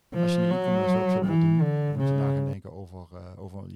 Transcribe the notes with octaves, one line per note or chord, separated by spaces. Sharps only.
F3
F#3
E3
D3
C#3